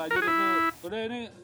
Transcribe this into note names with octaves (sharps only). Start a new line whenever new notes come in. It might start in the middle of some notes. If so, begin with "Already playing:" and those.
A#4
F#4
G#4
E4